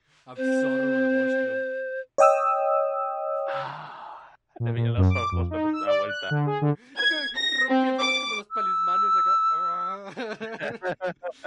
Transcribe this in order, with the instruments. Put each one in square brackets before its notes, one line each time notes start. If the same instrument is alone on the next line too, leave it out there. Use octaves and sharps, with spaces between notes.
[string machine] C4 [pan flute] C5
[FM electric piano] C#5 D#5 G5 D#6 E6
[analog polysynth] A#2
A#2
F#2
D6
F2
D#4
E6
D5
F#6
D3
G#4
D3
[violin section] G#6
A#6
C4
D6
[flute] E6